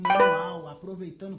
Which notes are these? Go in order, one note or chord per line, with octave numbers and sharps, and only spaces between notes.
B4 D5 G5 B5